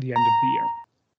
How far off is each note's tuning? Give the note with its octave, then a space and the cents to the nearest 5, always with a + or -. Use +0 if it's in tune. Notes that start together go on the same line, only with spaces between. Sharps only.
A#5 -5